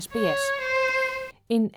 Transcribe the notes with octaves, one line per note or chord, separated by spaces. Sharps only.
C#5
C5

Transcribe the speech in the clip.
SBS. In